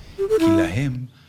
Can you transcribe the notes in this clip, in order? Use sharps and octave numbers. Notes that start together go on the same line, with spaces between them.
G4
A4
E4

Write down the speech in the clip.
כי להם